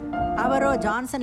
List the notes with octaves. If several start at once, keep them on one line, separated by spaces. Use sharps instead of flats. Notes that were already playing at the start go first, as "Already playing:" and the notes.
Already playing: A#3 D4
F3 F5
A2 F5
A#3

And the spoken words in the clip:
அவரோ ஜான்சன்